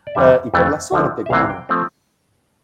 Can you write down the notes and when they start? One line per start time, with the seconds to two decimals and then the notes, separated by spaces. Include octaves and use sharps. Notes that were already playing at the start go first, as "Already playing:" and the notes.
0.07 D5
0.15 F2 D3 G3 E5
0.54 F2 E3 A3
0.92 D2 D3 F3
1.26 E5
1.30 C2 C3 E3 F5
1.50 G5
1.69 F3 A3 C4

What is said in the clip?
eh, y por la suerte, ¿cómo no?